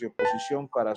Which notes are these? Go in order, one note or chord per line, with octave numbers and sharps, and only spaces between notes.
B4
A5
G5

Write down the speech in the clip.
de oposición para